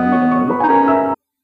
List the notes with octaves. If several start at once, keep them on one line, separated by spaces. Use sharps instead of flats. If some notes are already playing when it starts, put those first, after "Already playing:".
Already playing: B3 D#5 D#6
C#5 C#6
C#5 C#6
B4 B5
D#4 G#5
C#4 A#4 A#5
E5 E6